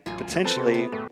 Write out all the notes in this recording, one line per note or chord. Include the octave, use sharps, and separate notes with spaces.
A1 F#2 F4 G#5
D2
F3 C4 A4 B4
C3 F#4 G#4
B3
D1 A3 A4